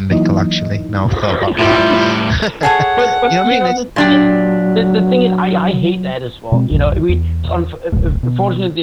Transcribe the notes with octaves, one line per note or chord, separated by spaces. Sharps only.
E3 F#3 A#3 D#4 E4 D#5
A2 G3 E4 F4 G4
G#4 A4 C#5 F#5
A#2 F#3 D4 G4
B2 G#3 A3 C4
A#1 E2 G2 A#2
E2
D1 B1 F#2 A2
B2